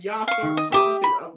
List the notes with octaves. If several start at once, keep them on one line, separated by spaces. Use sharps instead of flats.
F5 C#6
D#3
D#5
G4 E5 G5 D6 D#6
B5